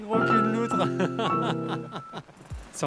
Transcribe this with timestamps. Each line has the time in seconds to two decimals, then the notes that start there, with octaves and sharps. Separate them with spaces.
0.13 C3 F3 A#3 C#4 E6
0.21 F6
0.30 E6
0.71 C3 F3 C4 E6
1.24 C#6
1.30 C3 E3 A#3 E6